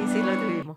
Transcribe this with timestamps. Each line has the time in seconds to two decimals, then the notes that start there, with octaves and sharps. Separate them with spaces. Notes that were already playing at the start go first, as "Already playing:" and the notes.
Already playing: E3 G3 B3 D4
0.21 C#5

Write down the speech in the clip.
Sí, sí, lo tuvimos.